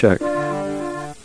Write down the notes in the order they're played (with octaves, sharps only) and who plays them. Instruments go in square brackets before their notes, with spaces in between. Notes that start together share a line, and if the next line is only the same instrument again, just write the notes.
[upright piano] D4 [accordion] F4
[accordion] D3
G3
D3
F4
D3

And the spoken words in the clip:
check?